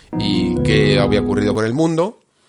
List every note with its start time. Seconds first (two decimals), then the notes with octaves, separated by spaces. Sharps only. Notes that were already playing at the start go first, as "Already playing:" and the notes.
0.13 B1 A#2 F3 B3 D#4
0.34 F4
0.55 D#2 D3 G#3 B3 B4
0.70 F#4
0.83 G#4
0.98 A#1 A#2 G#3 B3 G#4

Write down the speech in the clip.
y qué había ocurrido con el mundo,